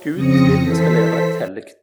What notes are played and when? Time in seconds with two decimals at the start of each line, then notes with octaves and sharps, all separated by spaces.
0.14 F2 C#3 C4 D#6 A#6 C#7
0.62 E3 A4 C5 B6